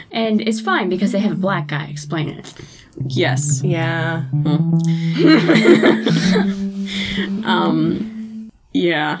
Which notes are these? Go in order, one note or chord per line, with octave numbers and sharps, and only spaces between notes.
A3
B3
A3
F#3
D3
C3
B2
C3
D3
C3
D3
C3
D3
E3
E3
E3
A3
E3
F#3
G3
G3
A3
A3
G3
B3
A3
G3
A3